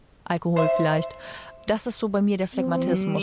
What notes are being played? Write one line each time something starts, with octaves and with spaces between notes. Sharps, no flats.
C5 E5
C4